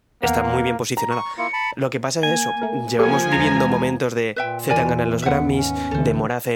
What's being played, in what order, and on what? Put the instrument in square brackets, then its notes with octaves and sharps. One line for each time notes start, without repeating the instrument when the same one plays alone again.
[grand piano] E2 F#5 F7 [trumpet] A#3
[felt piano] A#5
[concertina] C#6
[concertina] A#3 E4 F4 [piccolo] C#7
[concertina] A5 B5
[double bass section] A#3 [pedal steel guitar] G#5
[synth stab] A3 A#4
[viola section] F3 G#5 [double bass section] A#3 [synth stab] G4 A4 C#7
[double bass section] E2 E3 G#3 [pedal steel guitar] A#5
[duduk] A#2 [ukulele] B4 E5 G5
[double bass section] E2 E3 [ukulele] A#4 D5 G#5
[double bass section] D#2 G#2 B3 [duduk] D3 [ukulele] E5 F#5
[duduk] C#4
[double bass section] D2 E3 [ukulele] A4 C5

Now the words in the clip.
está muy bien posicionada. Lo que pasa es eso, llevamos viviendo momentos de Z en los Grammys, de Morace